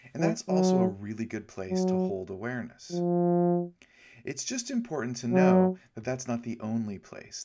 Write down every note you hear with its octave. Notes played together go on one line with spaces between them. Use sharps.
E3
F#3
F#3
F3
F#3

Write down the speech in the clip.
And that's also a really good place to hold awareness. It's just important to know that that's not the only place.